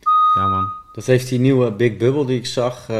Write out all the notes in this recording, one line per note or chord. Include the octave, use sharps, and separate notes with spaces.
D#6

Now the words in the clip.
Ja man. dat heeft die nieuwe Big Bubble die ik zag.